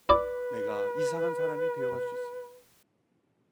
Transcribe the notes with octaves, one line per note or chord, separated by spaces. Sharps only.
E4 B4 D5 D6